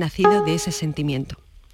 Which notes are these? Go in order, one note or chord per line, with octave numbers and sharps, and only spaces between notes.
G#4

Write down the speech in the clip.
nacido de ese sentimiento.